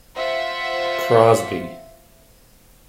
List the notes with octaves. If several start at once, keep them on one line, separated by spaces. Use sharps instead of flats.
F4 C5 E5 F#5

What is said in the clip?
Crosby